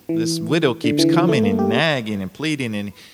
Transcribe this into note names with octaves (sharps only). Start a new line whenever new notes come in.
E3
D3
E3
F3
A3
A#3
G4